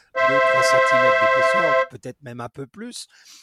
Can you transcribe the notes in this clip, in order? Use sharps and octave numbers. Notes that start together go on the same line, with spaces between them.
C5 E5